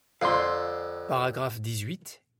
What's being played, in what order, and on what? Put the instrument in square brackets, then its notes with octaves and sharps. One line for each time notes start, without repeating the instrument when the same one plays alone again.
[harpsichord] F2 D3 [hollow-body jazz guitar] F5 C6